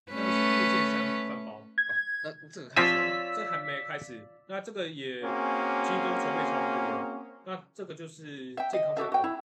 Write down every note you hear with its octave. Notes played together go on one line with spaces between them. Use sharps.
A3 C#4 B4
G#6
F3 C4 F4 C#5 D5 G#5 E6 B6
A#3 C4 C#4 F#4 G#4
E5 G5
D#5
F#4 G4 A4 E5
F#4 G5
E4